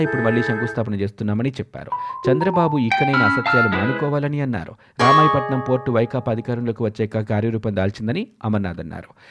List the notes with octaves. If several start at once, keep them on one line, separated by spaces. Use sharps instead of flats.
E4 G#4 A4 G6
B5
C6
F#4
A#5
A5
G5
C#4 B5 E6 F6
F5 A5 E6 F6
G#3 E4 B4 C5
G#4 D5 D#5 C#6